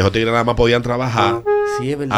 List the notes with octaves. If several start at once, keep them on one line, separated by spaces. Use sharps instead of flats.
A#2
G#4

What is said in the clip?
Esos tigres nada más podían trabajar Sí, es verdad.